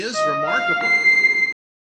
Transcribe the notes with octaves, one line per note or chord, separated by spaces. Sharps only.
D#5
F5
C7